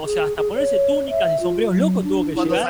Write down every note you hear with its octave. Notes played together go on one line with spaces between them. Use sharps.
G#4
G#4
C#5
E5
F4
F#3
D4
E4
B4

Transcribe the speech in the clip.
O sea, hasta ponerse túnicas y sombreros locos tuvo que Cuando llegar.